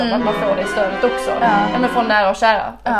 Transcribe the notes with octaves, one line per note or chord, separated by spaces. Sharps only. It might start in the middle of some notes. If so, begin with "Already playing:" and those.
E3 F3 G#3 C#4 D#5
G3 G#3 E4 F4 F#5
C4 G4 C5
F3 F#3 G#3 D#4 B5 C6
F#3 C4 C#4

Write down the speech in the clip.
Mm. Att man får det stödet också. Ja. men från nära och kära Ja.